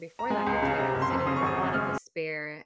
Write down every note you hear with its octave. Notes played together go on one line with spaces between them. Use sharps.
A#5
G#3 G#5
C#2
C#3
C3 A#5
F#1
C6
F2
C#3 D#6
C#6
G#1 D#6
F#2
G#3 F6